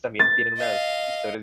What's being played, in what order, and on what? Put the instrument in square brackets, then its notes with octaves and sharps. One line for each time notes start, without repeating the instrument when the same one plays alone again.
[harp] A6
[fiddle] D#5 F5